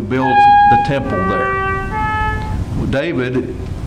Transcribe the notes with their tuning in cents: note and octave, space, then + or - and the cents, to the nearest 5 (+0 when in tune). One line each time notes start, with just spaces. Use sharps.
G#5 -25
G4 -25
A4 -35